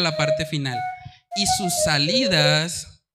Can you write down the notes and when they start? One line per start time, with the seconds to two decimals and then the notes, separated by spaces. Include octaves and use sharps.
0.11 D#5
0.72 F#5
1.32 F5
1.47 F#5
1.62 F5
1.77 D#5
2.07 C5
2.22 C#5
2.38 C5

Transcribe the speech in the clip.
la parte final. Y sus salidas